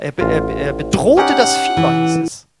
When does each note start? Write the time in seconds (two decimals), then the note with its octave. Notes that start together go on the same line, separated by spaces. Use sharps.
0.21 A1 F4
1.17 C#4 D#4 G4 F#5
1.77 E3